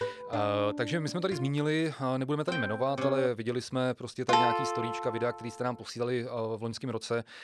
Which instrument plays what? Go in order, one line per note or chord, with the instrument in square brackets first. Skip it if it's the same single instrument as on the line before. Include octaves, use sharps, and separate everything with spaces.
[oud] B4
D4
F4
[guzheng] C4 G5
C3 C#4
[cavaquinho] F4 A4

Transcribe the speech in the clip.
Uh, takže my jsme tady zmínili, uh, nebudeme tady jmenovat, ale viděli jsme prostě tady nějaký storíčka, videa, které jste nám posílali v loňském roce,